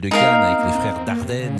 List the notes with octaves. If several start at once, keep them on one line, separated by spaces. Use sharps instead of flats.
G#3 D#4 A#4 F5
A#3
C4
A#3
C4
C4
A#3
C3
C#3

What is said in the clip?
de Cannes avec les frères Dardenne